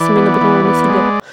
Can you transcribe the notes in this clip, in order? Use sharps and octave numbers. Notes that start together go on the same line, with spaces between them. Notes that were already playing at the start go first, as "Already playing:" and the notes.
Already playing: E3 D5
B3
E3
B3
G#3